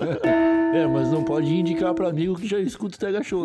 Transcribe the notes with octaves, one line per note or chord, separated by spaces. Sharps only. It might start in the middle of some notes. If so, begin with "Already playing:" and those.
E4 E5